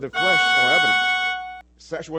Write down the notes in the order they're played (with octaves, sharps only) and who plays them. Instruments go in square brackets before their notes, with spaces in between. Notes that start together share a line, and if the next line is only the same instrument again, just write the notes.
[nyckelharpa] F#5 C#6